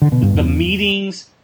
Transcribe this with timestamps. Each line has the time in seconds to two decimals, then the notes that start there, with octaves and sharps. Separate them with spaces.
0.02 D3
0.12 B2
0.23 G2
0.33 E2